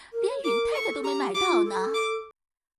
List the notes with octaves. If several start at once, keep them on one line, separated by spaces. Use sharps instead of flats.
A#4
C#5
A#4 D6
A4 C#6
A4
G4 A#5
G4 D6
F4
A4
D6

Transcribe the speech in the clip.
连云太太都没买到呢。